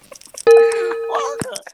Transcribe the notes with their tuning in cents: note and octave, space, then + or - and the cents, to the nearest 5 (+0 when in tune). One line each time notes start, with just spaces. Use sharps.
A#4 -25